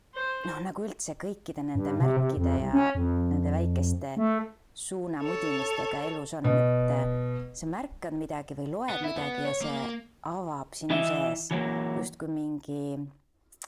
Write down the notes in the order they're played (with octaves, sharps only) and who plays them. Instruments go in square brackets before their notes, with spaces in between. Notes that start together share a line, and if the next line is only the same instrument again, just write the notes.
[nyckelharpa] C5
[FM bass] G2
C3
C3
F2
C2
C#4
F2
A3
[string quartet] A4 C#5
[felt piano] B2
[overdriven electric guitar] B3
E4
B3
C#5
A#3
[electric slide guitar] E3 E4 D#5 E5
E3 F#3 A#3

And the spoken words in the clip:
noh, nagu üldse kõikide nende märkide ja nende väikeste suunamudimistega elus on, et äh, sa märkad midagi või loed midagi ja see avab sinu sees justkui mingi